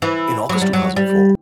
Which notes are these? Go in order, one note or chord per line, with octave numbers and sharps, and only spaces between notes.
E3
F#3
G3
F#3
G3